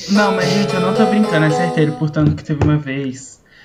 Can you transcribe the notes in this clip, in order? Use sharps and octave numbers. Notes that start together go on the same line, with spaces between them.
A3
C#3
A3
B3
G#3
B3